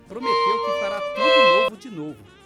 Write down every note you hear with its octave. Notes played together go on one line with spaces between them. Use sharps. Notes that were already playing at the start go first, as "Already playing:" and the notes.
A#4 C6
D5
C5 E5